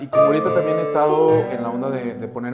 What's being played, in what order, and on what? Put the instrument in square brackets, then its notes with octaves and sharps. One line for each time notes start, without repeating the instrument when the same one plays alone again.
[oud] F3 A3 [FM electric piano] D#5 D6
[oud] D3
[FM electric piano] F#4
[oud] B2 G3